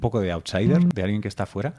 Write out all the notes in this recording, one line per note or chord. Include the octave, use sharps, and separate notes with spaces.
F3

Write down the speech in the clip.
poco de outsider, de alguien que está afuera.